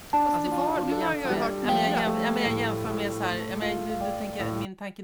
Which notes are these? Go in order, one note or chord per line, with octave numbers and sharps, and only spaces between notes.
D4 A5
F4
A4
G3
F3 G5
A3
A2
A2
A3
F4
F5
D5 G5
A2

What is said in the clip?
Fast alltså, det var, då, nu har jag hört jag, nya. Jag, jämför, jag, jag jämför med så här, jag, nu, nu tänker jag, min tanke